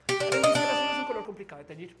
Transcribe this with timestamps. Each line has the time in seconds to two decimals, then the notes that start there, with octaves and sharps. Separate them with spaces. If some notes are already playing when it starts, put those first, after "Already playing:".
0.09 G4
0.20 D4
0.32 A#4
0.44 D#5
0.55 D4